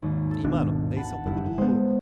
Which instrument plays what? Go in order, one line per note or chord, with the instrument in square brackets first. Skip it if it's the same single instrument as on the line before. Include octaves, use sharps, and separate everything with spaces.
[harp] G#1 D#2
A4
[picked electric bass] G#1 B2 D4
[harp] F#5 A5 B5
[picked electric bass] F#1 G2 [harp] E4
[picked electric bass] G#3 B3 [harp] C5